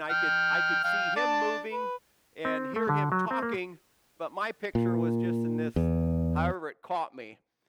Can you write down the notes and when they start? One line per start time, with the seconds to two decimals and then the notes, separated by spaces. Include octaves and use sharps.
0.10 G5 F6
0.84 F5 G5 F6
1.16 D4 D5 A5
1.72 B4
2.45 C4
2.76 A3
2.89 D3
3.12 F#3
3.31 C4
3.42 A#3
4.75 A#2
5.76 E2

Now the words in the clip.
I could I could see him moving and hear him talking, but my picture was just in this. However, it caught me,